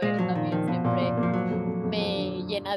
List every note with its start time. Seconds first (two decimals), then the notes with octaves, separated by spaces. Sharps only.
0.02 A#2 G#3
0.19 F3 F#3
0.35 A#2 D#3
0.52 D#3 F3
0.68 B2 F3
0.85 A#2
1.01 A#2
1.17 A#3
1.23 F3
1.34 F3 F#3
1.51 F2
1.66 F2
1.84 F2
2.00 F3
2.16 D3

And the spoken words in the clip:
Él también siempre me llena